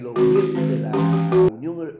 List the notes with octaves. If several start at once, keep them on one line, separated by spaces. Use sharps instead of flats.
D#3 G#3 C4 F#4
G4
D#3 G#3 C4
E3 G#3 C#4 G4
G4
E3 F#4